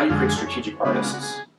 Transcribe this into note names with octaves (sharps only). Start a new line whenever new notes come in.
F2 D3 G#3 F4
F#4
G#4
A4
C#5
C#3 G#3 B3 D4 B4
F#4
F4
F#4
G#4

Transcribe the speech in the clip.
do you create strategic artists,